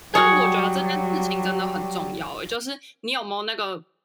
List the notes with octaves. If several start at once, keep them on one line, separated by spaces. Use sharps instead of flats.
F#3 G3 F#4 G#4 C#5